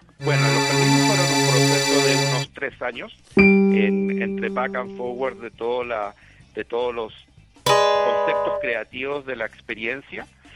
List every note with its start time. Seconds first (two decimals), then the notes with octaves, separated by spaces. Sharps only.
0.19 C#3 A5 B6 D7
3.37 G3 D7
7.66 G#3 B4 D5